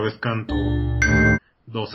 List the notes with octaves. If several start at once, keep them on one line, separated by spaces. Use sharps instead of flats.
C#2 A#2 D4
D#2 A2 G6 C7